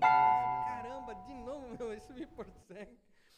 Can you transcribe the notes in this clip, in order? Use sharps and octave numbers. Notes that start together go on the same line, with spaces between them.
F#5 A5 B5 F6 C7